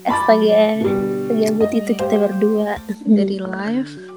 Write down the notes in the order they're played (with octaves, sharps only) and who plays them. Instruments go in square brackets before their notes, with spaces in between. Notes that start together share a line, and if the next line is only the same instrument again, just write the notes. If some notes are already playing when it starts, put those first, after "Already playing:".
[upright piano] A5 B5 D6 A6
B2 G3
D#5
G4 C5 F5